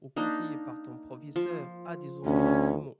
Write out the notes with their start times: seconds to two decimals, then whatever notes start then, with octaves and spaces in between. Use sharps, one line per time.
0.16 A#3 D4 D#4
1.36 F3
2.25 D2 C#4